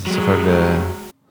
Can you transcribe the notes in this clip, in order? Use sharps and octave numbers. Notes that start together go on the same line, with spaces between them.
F#3 G#3